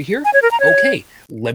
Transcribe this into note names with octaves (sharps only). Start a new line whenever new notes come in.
G#5
C#5
A#4
A#5
C#5